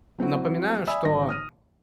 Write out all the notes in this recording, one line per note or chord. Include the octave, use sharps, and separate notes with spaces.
F#3 C4 E4 F#4
D5 E5 G#5 B5 D#6 E6
G#1 A#6
D#6 F6 D#7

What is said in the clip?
напоминаю, что